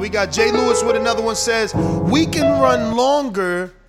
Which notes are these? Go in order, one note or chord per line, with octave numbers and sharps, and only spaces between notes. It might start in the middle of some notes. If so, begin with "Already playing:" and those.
Already playing: E2
G#4
A4
B4
C5
G#1 F#2 C#3 E3
E5
D#5